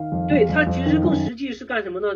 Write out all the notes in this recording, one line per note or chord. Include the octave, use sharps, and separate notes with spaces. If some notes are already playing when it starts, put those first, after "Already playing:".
Already playing: D#3 F5
F2
F2
F2
F2
D#3
F#2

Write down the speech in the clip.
对它其实更实际是干什么呢？